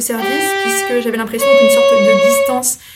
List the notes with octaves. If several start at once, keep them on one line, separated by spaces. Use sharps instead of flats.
G4
C#5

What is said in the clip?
service puisque j'avais l'impression qu'une sorte de distance